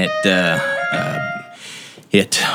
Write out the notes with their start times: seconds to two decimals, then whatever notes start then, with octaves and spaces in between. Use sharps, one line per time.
0.06 D#5
0.30 C#5
0.54 C#5
0.77 F5
0.95 D#5
1.13 F5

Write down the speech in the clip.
it. It